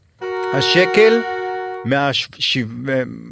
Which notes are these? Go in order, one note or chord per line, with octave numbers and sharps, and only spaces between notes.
F#4 A#4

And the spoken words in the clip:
השקל, מהשבע,